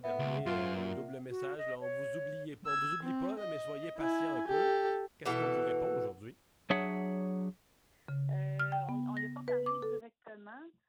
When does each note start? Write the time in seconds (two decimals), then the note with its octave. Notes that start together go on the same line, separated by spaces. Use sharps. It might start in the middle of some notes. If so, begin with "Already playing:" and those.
0.04 B3 E5 F#5
0.19 C#2
0.46 F#2 F4
0.76 A#2
1.29 F#4
1.57 D#5
1.81 C#5
2.66 E6 G#6
3.03 C4
3.39 D#5
3.98 E4 G#5
4.48 G4 A4
5.26 B2 E3 A4
6.70 F#3 D4 G#4 C#5 E5 F#5
8.08 C#3
8.60 F6
8.72 G5
8.89 B3
9.17 A#6
9.48 B4
9.66 D6
9.82 A4